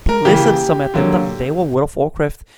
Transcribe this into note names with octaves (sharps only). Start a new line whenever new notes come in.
A#4
C#3 E3 A#3 G4
D3 F#3 A#3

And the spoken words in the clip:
Blizzard, som er dem, der laver World of Warcraft,